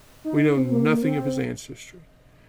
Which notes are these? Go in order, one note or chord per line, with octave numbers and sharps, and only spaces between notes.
D#4
C4
A#3
A#3
C4